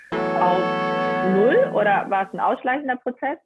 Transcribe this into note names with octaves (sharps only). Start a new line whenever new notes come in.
E3 F#3 A3 B3 A4 C#5